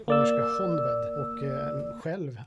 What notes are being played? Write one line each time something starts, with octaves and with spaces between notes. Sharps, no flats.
A#3 D5 E6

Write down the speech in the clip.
ungerska Honved och eh, själv